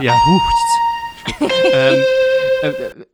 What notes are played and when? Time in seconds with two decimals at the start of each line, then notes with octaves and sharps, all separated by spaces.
0.09 A#5
1.50 C5